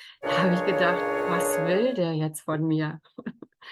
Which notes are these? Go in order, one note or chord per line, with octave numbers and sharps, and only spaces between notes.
C#2 A#2 C#3 D4 G#4 C#5